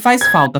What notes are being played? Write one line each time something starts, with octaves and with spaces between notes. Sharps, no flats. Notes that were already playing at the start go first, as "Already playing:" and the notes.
G#6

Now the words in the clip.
faz falta